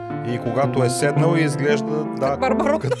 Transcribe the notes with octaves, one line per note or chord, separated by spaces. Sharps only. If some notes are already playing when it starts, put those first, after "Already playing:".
Already playing: A2 F4
D3
C4
C4
B2 F4
B2 F4
D3 B3
D3 B3
E4
F3
A3 F4
E3
G3
E2
G3
A3